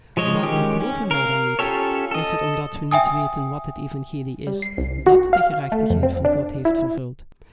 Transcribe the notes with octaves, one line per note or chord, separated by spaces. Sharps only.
F3 G#3 C#5 D#5
D#3 G#3 C#4 G4
C#4
A#4 F5
C#4 F4 G4 A4 C#5
A4 D#5
E5 G5 G#5 D#6
G3
C7
C2
F#4
F5
A3
F2
C4
D4
E4